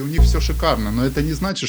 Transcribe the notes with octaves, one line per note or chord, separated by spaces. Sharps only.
A#1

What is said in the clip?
у них все шикарно. Но это не значит,